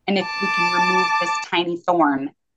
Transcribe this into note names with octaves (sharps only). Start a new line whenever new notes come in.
A5 D6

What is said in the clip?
And if we can remove this tiny thorn,